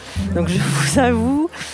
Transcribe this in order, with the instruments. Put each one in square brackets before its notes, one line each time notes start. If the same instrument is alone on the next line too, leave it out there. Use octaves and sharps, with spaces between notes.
[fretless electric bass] F2 G3
F#3
F3
C#3 E3
F2 F3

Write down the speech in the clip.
Donc je vous avoue,